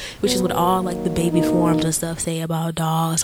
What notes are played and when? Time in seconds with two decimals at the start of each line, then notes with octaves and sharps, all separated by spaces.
0.23 A#2 F#3 B3
0.76 D#3 F#3 A#3
1.31 B2 A#3 D#4